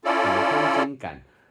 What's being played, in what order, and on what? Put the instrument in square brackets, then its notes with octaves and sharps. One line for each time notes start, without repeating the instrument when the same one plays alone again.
[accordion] C#4 E4 F4 A4 D5